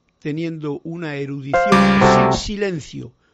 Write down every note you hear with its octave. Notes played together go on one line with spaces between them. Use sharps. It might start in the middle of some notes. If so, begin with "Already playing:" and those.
C5 F5
C#2 G3 D6
C3 F#4 A4